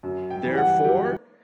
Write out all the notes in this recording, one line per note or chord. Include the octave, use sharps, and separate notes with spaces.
F#2
G5
E3 G3
F#5
F#2 G4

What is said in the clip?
Therefore,